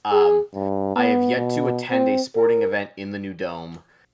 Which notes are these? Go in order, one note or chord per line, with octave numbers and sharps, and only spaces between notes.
G#4
G2
B3
B2
C4
A#4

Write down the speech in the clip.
Um, I have yet to attend a sporting event in the new dome.